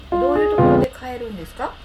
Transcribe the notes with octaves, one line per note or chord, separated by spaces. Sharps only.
F4
G#4
F2 D3 G#3 B3 F4